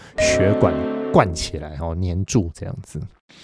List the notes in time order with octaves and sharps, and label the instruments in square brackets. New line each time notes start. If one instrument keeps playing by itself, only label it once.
[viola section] D3 F#3 A3 C4 [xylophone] D#5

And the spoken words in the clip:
血管灌起来哦，粘住这样子。